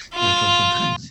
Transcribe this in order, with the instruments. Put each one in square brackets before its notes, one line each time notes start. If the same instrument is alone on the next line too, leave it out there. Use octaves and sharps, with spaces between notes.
[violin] F4